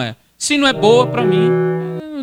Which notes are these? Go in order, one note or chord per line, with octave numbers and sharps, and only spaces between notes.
C3 D#3 D5
E3 F#4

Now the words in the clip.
é. Se não é boa, para mim, é,